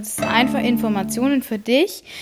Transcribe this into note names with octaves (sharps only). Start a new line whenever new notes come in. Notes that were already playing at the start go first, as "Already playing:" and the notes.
D2 E5